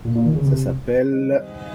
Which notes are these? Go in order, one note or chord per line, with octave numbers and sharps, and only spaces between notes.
A#2
A#2
D#3
C#3
C3